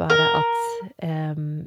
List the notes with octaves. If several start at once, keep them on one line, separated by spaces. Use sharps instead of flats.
A#4